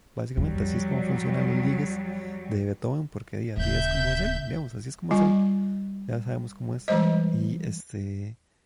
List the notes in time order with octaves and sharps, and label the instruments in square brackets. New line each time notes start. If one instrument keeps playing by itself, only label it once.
[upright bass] F2 [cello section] F#3 G3
[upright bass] D#1 C#3 [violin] E5 G6
[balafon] G3 F4 G#5
E3 G3 G#3 C5 D#5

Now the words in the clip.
Básicamente, así es como funcionan los ligues de Beethoven, porque así es como es él, digamos, así es como es él. Ya sabemos cómo es. Y este,